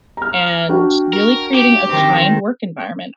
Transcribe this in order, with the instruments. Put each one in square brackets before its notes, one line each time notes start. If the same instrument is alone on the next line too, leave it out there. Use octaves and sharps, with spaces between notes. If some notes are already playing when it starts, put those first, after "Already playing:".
[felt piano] A#5 F6
D4 F#4 G5
[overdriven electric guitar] A#4
G4
[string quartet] D#3 C4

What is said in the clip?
and really creating a kind work environment.